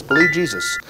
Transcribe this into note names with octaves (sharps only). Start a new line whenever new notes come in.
F6 A6 B6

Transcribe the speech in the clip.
Believe Jesus.